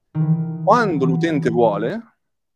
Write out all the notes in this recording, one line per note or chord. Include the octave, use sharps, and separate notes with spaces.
D#3
E3
F#3
E3
E3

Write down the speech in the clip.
Quando l'utente vuole